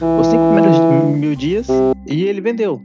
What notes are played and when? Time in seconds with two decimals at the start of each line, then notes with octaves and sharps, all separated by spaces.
0.02 E3
1.69 C3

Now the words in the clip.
os 5 primeiros mil dias, e ele vendeu.